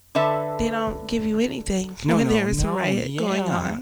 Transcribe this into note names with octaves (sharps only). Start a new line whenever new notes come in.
D3 A4 B4 E5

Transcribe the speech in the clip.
they don't give you anything No, when no, there is no, a riot going on.